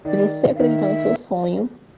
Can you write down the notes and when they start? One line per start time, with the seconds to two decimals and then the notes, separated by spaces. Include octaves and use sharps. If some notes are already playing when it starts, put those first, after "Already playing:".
0.05 D#3 D5
0.56 F5
0.60 D#3 E5